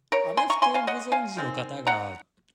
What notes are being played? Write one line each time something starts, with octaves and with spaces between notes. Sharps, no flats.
A#4 C#5
G#5 C6
A#5 C#6
G#5 C6
F5 G#5
D#5 F#5
F5 G#5
D#3 G#3 C4
F#5 A#5